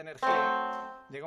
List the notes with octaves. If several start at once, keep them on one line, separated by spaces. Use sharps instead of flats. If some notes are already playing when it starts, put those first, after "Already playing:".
F#3 A3 C4